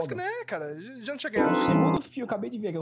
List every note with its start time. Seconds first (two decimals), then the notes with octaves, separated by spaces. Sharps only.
1.36 C4 D4 D#4 F4 A4 B4
1.68 E3 G3 C4 C#4 D#4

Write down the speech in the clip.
Oscar, né, cara? Já não tinha É ganhado o pelo- segundo filme, eu acabei de ver, que é